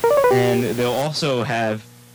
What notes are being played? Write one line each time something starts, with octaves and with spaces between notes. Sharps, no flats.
A#4
D5
C#5
B4
G4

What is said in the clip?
and they'll also have,